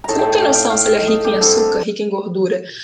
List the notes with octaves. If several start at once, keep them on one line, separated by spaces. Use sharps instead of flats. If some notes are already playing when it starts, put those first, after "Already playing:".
A2 A3 D#4 A5 A#5
G5
F5
G5
F5
D#5
G4
D3 G3 C4 A4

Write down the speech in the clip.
Você não tem noção se ele é rico em açúcar, rico em gordura.